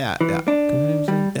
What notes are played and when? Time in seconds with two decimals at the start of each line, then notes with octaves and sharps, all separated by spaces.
0.21 E3
0.48 D4
1.08 G3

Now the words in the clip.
Ja, ja, Kan du høre det ved siden af?